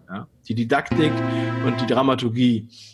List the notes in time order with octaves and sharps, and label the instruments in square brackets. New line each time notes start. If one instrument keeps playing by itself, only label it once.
[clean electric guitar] A#2 [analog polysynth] C4 E4